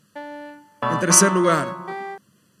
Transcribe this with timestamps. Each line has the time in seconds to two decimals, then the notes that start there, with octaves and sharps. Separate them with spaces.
0.16 D4
0.83 B2 A3 D5
1.10 F3 F#3 E4
1.44 C#5
1.87 G4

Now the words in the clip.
En tercer lugar,